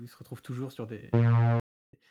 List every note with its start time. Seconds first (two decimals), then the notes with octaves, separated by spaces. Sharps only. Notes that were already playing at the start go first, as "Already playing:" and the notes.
1.13 A#2